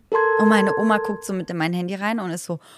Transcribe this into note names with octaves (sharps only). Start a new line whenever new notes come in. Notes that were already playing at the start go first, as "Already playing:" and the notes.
A4 A#4 A5 C6 G#6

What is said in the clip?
Und meine Oma guckt so mit in mein Handy rein und ist so,